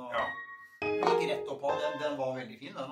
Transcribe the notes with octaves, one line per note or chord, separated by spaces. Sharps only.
C#6 A#6
D#4 G#4 D#7
F#4 A#4
C5 A5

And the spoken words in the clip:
Og Ja. Vi gikk rett opp han. Den, den var veldig fin, den.